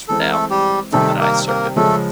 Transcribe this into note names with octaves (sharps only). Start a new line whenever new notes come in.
E3 G#3 C4 A4
A#4
A3 A4
G3 G4
C3 D#3 G3 A3 C4 D#4 A4
A#3 A#4
A#3 A#4
C#3 F3 G#3 A3 C#4 A4